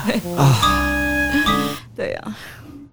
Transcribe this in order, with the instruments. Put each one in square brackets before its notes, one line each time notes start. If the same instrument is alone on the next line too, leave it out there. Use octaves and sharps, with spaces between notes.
[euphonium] F3
[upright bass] C2 G3 [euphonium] D4 [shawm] G#5 [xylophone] D6 D#6
[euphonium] D3 [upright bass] G#3 C#4 [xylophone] D6 D#6 B6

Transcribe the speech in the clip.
啊？对呀，